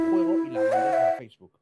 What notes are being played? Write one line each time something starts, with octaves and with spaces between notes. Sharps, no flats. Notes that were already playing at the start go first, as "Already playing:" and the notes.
Already playing: E4
C5
F#5
E5